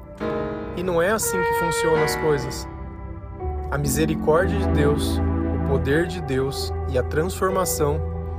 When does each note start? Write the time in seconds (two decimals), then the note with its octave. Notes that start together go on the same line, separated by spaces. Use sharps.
0.20 D2 D#3 G#3
1.23 A#4
1.95 D#2 F#4 B5
3.82 F1
4.44 A1 E3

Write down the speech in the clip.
E não é assim que funcionam as coisas. A misericórdia de Deus poder de Deus e a transformação,